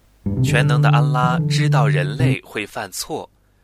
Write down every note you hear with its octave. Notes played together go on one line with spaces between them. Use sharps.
G2
C3
D3
E3
D3
C3